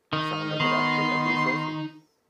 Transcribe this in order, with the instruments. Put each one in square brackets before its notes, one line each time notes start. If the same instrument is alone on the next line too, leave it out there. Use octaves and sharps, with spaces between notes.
[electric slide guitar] D#3 [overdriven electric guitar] D#4
[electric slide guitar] D#3 [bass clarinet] B3 [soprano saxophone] C6